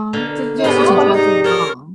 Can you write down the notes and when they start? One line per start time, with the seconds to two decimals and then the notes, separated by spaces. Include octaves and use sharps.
0.13 B2 D3 A#3
0.64 G#2 C3 B3 G4 D5 C6
1.13 D#4
1.44 A4 A#4 C#5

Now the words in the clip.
这件事情超重要。